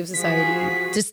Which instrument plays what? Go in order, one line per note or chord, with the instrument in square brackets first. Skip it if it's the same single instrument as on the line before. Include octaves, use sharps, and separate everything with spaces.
[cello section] F3 F#4 G#4 [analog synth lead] B6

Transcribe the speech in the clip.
of society. Just